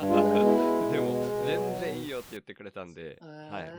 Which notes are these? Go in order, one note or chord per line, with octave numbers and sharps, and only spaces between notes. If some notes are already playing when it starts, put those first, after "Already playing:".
Already playing: G2
G#3 F4
B2
E4
G#3
B2
G#3
B2
F#3
B2